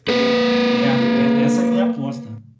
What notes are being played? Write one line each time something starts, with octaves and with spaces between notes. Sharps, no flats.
A#3 B4